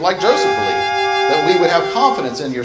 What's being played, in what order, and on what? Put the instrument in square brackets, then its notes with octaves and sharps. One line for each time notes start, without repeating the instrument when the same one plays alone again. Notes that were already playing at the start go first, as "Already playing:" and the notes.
[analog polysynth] G4 [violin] F5 [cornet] G#5